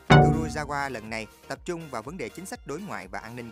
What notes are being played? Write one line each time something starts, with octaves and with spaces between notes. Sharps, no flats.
A#1 D#2 D3 F#5